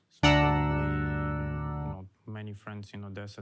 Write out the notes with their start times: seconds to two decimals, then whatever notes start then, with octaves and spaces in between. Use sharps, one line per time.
0.23 D2 D4 D5 F#5 A#5 E6